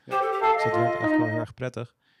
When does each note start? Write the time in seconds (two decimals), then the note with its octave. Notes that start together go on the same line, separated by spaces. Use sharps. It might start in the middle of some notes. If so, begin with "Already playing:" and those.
0.12 G4 C5
0.22 A4
0.32 G4
0.42 A4 F5
0.57 D#5
0.73 F4
1.04 D#4